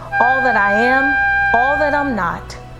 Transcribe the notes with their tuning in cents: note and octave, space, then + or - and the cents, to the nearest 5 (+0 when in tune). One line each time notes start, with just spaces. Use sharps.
G5 +30